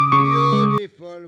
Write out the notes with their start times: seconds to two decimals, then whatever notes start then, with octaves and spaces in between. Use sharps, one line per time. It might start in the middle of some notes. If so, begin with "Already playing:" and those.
Already playing: C#3 D6 D#6
0.12 C#3 C#6
0.52 G#3